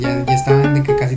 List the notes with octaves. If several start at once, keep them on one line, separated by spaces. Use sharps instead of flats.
C#4
G5
G#4
D4
G#4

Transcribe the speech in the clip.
ya, ya estaban de que casi